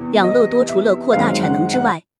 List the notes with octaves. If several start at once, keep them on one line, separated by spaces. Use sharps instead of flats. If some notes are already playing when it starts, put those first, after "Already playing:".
Already playing: E2 C3 E3
D#5
E5
F#2 D#3 G#3 C4 F5
F#5
F#5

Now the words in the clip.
养乐多除了扩大产能之外，